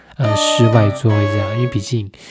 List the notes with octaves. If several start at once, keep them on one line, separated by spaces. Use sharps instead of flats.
D4 D#5
C3 D5
E4 G#4 C#5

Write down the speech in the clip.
呃室外座位这样。因为毕竟，